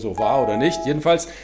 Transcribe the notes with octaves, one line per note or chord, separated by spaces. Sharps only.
E5 G#5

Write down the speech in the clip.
so war oder nicht. Jedenfalls